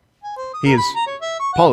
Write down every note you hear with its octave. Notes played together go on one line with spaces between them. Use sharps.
G#5
C5
D#6
A#4
B5
A#5
C#5
E5
C#6
F#5